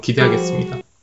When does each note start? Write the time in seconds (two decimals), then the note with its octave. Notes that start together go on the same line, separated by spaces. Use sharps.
0.21 F3 G3 F#4 G#4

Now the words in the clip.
기대하겠습니다.